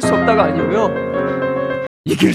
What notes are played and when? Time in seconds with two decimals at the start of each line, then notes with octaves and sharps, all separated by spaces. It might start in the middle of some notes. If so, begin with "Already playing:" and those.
0.03 F2 C3 F3 G#3 D#5
0.13 D#5
0.22 F5
0.40 C#5
0.59 C#3 F#3 A#3 C5
0.77 C#5
0.96 C5
1.14 C#3 F#3 C4 C#5
1.28 C5
1.42 C5
1.56 C#5
1.70 C5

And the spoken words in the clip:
수 없다가 아니고요. 이길